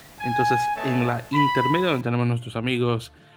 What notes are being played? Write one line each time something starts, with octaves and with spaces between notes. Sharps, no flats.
G#5
A3 B3 C#5 D#5 G#5 A5
B5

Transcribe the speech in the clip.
Entonces, en la intermedia, donde tenemos nuestros amigos